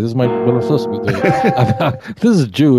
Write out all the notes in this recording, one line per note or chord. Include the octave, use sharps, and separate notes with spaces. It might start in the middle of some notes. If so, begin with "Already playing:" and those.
A2 F#3 A#3
C5 C#5 G5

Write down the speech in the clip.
This is my, what I'm supposed to be doing. This is Jew.